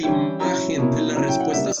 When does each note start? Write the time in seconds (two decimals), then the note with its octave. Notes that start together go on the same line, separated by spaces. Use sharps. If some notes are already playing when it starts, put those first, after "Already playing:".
0.03 E3 G3 C#4 E4 G5
0.40 F#3 C#4 E4 A#5
0.78 B2 A#3 C#4 E4
1.16 F#3 C#4 E4 A#5
1.28 G5
1.40 F#5
1.53 C#3 G3 A#3 D4 E5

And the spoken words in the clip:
imagen, de las respuestas